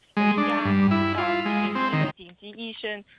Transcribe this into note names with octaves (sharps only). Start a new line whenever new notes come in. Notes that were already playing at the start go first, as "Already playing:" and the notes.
G#3
D4
G2
E4
F4
G#3
C4
D#3